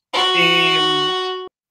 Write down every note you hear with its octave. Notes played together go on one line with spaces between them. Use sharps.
F#4